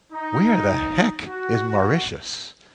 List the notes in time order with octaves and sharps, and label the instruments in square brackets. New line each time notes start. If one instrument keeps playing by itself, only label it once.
[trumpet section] D#4
F#4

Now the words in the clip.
where the heck is Mauritius?